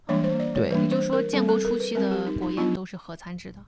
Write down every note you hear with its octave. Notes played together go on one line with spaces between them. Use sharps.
E3 G3 A#3 D4 C#5
C5
D5
C#5
E3 G3 A#3 D4 B4
C5
A#4
G3 C4 A4
A4
A#4
B4
G3 C4 A#4
G4
D#4
D#4
F#3 B3 D4 F4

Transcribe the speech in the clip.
哦，对。也就是说建国初期的国宴都是合餐制的。